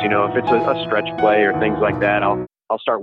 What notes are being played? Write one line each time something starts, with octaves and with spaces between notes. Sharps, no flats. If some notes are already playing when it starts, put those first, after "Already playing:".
Already playing: A#1 G#2 E3 F#5
A#1
E3 G#5
E3
E3 F#5
D#2
B1
F#3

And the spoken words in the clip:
You know, if it's a, a stretch play or things like that, I'll I'll start